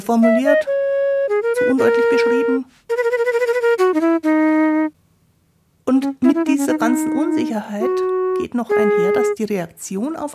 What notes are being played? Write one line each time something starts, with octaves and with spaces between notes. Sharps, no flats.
E5
D#5
C#5
G#4
A#4
B4
A#4
A#4
B4
A#4
B4
A#4
B4
A#4
B4
A#4
B4
A#4
F#4
D#4
E4
D#4
C#4
E4
E4
D#4
C#4
D#4
D#4
F#4
G#4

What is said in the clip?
formuliert, zu undeutlich beschrieben. Und mit dieser ganzen Unsicherheit geht noch einher, dass die Reaktion auf